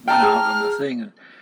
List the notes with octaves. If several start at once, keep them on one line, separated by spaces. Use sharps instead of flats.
G5 A5 A#5 F6
G#4